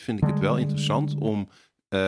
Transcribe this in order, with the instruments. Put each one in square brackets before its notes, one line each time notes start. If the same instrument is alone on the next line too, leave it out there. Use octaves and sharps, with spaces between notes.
[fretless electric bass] D3 G3 G#3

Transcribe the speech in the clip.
vind ik het wel interessant om